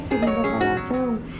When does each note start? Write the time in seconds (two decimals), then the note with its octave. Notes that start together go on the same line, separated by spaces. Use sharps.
0.11 D#3 G#4
0.22 D#5
0.27 F#3 C#5
0.44 C#4 G#4
0.60 C#4 F#4
0.77 F#3
0.93 F#3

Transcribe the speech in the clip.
segunda avaliação